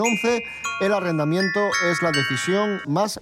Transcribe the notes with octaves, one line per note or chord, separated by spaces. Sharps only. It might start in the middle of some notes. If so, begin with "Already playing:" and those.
C7 D7 D#7 F7
C#6 F6 D#7
A6 B6
C#6 E6 F6 G#6 A#6 C#7
G6 A#6 C#7 F7 F#7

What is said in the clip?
11 el arrendamiento es la decisión más